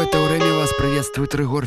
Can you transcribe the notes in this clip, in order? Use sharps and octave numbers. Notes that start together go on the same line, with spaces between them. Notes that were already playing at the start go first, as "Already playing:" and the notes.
Already playing: G4
C#5
G#4 C#5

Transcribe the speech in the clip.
это время вас приветствует Рыгор